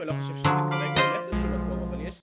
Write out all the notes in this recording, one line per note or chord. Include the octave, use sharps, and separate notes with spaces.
C#3
D3 F3 F#3
F5 B5 D6
F4 C5 D#5
B1 F3 G#3